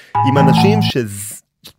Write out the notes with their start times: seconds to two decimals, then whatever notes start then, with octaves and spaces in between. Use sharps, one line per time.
0.15 A2 G#5 B5
0.36 E3 A3 G#5 B5
0.57 A2 F#5 A5